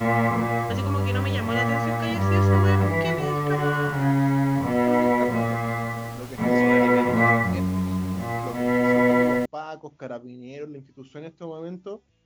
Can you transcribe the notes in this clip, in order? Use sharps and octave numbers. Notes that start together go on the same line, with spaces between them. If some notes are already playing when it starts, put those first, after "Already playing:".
Already playing: A#2
A#2
G2
A#2
G2
E3
D3
C#3
B2
A#2
B2
A#2
F#2
A#2
B2